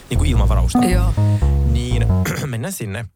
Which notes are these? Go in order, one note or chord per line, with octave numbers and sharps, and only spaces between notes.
D#1
A#1
B3
G#1
G#2
C#2
A1
F#2